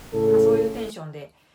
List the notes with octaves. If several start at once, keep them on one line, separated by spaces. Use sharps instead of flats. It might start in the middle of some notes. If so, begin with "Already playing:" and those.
A2 C#3 A4